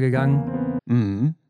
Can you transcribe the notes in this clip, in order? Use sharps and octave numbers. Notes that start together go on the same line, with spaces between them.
E2 C#3 E3 A#3
C4
B3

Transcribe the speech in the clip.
gegangen. Mhm.